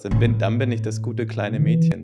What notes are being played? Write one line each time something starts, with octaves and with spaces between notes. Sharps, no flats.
A2
E3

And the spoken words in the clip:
Dann bin dann bin ich das gute kleine Mädchen.